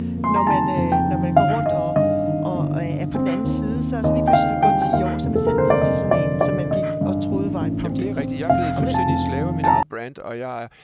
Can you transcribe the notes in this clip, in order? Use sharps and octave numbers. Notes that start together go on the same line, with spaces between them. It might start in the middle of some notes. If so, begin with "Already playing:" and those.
Already playing: F2 A#3
A#3
C6
A#5
D#3 A5
F2
G5
D#3
G1 F5
D#3 D#5
G2 D#5
D#3
G1
G1
C4
D#2
D#2
D#2 D#5
G5
D#2 F5
G3 G5
G5
D#2 F5
F1
A4
A#4
D3
C5
D5
F1 D#5
D3 D5
D3 D5
A1 D#5
G2
A1
A1
C4
C4
F1 F5
F1
A5
F1
D#3
A5
A#5